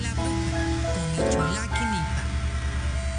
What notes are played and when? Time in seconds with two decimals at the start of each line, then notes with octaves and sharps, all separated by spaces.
0.17 E4 G#5 B5
0.51 E4 G#5 G#6
0.83 B4 E5
1.18 A3 C4 C#4 F#4
1.37 C6 E6 F6
1.71 G#5 A5 F6 G6 C7 C#7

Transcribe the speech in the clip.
la bruja con Icholaki Nipa.